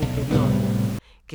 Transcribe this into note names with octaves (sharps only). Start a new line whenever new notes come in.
B1
A2 C3 G3 B3